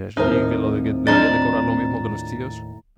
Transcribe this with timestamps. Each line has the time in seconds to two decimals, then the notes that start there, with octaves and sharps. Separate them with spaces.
0.17 D#2 A2 C4 D#4 A#4 C5
1.07 F3 D4 D#5 A#5 A6